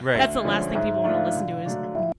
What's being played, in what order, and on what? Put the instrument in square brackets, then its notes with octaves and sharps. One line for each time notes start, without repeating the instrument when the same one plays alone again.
[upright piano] D2 [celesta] E5
[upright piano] D3 F3 G#3 C#4
[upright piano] G#2 [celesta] E5
[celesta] E5
[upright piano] F3 A3 D4 F4
[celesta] F5
[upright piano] D3
F#3 A3 D4
[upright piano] A2 [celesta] E5